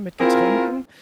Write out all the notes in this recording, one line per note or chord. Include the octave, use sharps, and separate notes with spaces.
C4 E4 F4 G#4 A#4